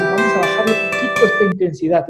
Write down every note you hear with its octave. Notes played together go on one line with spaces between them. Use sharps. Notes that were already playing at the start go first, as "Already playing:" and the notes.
Already playing: E3 G3 C4 E4 G4
C5
D5
E5
D5
D5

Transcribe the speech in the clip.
Vamos a bajarle poquito esta intensidad.